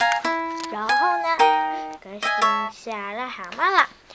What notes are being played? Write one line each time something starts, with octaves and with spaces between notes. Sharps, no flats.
F5 G#5 A#5
E4
G#5
D#4 A#4 G5 D#6
D#5 E5 G5 G#5
C#5 E5 A5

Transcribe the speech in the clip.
然后呢，该剩下癞蛤蟆了。